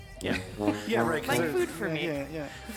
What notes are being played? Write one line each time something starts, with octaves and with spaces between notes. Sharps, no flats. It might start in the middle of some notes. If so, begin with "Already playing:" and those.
F#2
G#2
A#2
B2